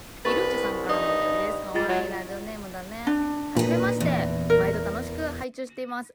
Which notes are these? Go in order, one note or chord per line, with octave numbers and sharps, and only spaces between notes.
C2 B4 C#6 A6
G2 D#4 D#6
G#3 F4 A6
F#3
D4
A#2 D#4 B4
E2
A#4